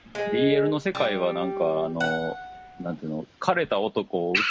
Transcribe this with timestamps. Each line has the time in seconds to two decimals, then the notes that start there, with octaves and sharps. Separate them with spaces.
0.15 G#3
0.95 G3
2.00 F#5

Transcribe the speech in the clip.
BL の世界はなんか、あの、なんていうの、枯れた男を